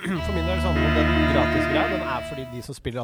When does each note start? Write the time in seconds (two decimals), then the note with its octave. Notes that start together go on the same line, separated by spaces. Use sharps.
0.15 D#2 E4
0.76 D#4 F4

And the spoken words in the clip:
For min del så handler det om den gratisgreia Den er fordi de som spiller